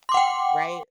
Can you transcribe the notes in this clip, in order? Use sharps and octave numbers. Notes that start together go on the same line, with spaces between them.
F#5 G5 C6 D6